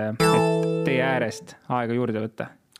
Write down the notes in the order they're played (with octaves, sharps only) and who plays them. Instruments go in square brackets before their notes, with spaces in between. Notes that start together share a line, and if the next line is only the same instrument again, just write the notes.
[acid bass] E3 [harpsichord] A4 A5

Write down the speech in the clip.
et tee äärest aega juurde võtta